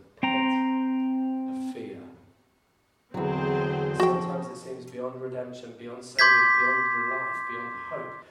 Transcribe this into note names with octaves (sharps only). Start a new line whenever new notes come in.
C4 G5 A#5
E2 D3 F#3 C4 G#4 C5
F3 F#4 G5
C6 D6 G6 G#6 B6